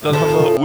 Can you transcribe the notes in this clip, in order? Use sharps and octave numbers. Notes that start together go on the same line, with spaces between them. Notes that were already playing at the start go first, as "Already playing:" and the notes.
Already playing: A2
F3 A4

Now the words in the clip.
Dann haben wir Ja.